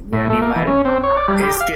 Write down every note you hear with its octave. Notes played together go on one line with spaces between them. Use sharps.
A2
A3
A#3
E3
C#4
C4
C#5
D5
G3
G4
F5